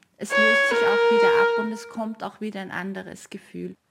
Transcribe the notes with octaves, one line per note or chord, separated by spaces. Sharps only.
C#5
A#4